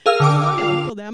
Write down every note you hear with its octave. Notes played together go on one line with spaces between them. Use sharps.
G#4 A#4 F5 E6 F6
D3 G5 D6
F4 F7